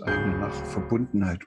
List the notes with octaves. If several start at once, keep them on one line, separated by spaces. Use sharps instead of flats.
D1 C#2 G#4 G6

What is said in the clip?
eine nach Verbundenheit